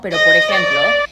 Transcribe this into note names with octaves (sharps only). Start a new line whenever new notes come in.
D#5
D5